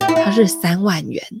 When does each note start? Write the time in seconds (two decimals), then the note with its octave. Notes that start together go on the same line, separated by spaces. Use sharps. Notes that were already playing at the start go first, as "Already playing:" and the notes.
0.01 G4
0.08 E4
0.16 F#4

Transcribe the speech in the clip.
他是三万元，